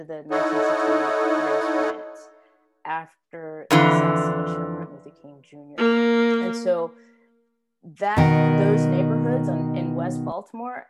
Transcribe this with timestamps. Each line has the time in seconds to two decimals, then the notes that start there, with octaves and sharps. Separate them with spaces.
0.31 D#4 E4 A4 C#5 D#5 F#5
3.71 F2 D3 E3
5.77 A#3
8.17 B2 D#3